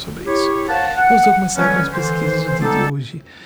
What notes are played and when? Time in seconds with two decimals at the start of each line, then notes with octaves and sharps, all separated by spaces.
0.26 E4 G4 C#5
0.68 A#4 C5 C#5 F5 F#5 A5
0.96 F#5
1.56 D3 E3 F#3 G3 B3 C#4
1.92 D3 E3 C5
2.62 G3 G#3 B3 D#4 G4 A4